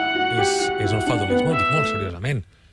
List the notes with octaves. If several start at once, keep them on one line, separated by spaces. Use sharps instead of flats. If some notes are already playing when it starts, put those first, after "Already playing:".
Already playing: E4 F#5
F#4
G4
F#4 F#5
E4
D4
B3
B3 E5
A3